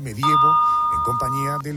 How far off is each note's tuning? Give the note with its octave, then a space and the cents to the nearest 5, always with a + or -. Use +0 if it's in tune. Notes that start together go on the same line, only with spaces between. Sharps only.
A#5 +25 D#6 -30